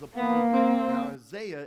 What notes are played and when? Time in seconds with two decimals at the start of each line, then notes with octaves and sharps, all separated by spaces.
0.16 A#3 B3
0.54 C4